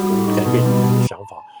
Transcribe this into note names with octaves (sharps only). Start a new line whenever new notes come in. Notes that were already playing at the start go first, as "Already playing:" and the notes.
Already playing: G3 F#4
A2
D#4
B2
G3
B2